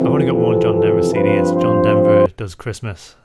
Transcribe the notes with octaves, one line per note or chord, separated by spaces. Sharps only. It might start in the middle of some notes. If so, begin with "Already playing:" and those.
Already playing: F2 C3 E3
A4
A4
G2 F3 C4 B4
C5
C5